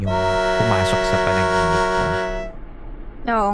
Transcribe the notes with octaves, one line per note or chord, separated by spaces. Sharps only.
F#3 A#4 E5